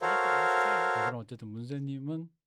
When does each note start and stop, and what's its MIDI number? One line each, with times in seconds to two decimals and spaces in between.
0.01 1.08 66
0.01 1.08 69
0.01 1.08 70
0.01 1.08 72
0.01 1.08 73
0.01 1.08 77